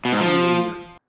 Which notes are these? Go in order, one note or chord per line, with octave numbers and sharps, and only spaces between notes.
B2
G#2
F3